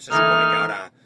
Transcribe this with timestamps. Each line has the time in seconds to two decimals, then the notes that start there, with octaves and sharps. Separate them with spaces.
0.12 E3 A3 A#3 D#4 F6